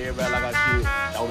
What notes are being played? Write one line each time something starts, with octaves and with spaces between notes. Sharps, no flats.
D4
D4
C#4